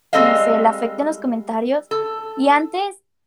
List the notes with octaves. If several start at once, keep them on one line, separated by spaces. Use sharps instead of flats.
G3 G#3 C4 A4 D#5 F5
A4